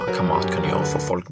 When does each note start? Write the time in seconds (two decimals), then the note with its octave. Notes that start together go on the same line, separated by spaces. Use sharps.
0.01 B4
0.07 F#3 A#4
0.26 F#2
0.33 G4
0.44 F#2
0.57 A#4
0.63 D3
0.81 D2 B4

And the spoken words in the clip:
hva mat kan gjøre for folk.